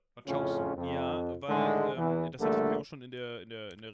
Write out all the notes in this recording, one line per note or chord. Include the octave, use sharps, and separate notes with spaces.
F2 A2 C#3 C#4 F4
F2
A2 D3 D#3 G#3
E2 E3
A#1 D3 G3 A3 A#3